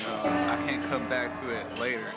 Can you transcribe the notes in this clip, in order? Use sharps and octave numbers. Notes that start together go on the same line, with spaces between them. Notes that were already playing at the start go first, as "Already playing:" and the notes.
A#1 F#2 D4 F#5